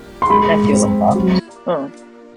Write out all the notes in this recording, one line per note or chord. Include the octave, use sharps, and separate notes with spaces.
C6
G#3 B5
C4
F#3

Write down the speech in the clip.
なんていうのうん。